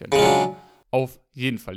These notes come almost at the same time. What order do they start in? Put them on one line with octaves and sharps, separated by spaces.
C#3 G#3 F4 F#3 D4